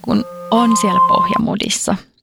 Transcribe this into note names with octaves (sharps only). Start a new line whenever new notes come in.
F3
C6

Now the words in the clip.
kun on siellä pohjamudissa,